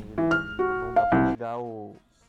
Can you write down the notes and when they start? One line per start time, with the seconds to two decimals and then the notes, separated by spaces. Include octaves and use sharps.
0.18 E3
0.31 F6
0.59 F#4
0.96 F5
1.12 C2